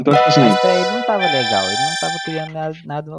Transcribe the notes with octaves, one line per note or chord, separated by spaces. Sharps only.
B4 D#5 F#5 E6
G5 A6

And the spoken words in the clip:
então, tipo assim, Mas pra ele não tava legal, ele não tava criando nada, nada